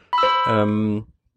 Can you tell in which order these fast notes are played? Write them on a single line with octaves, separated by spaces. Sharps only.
B5 E6 C5